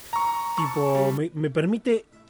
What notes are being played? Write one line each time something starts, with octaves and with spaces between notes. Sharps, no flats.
A#5 C#6
A5 C#6
G3